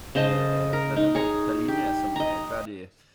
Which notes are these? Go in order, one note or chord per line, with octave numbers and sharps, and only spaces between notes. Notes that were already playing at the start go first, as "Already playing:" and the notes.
C#3 C5 D#5 A5
A#4
D#4
G#4 C#5 A#5
G4
D#5 A#5